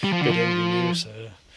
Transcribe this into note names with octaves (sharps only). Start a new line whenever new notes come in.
G3
F3
D3
F3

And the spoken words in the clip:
bij de ingenieurs.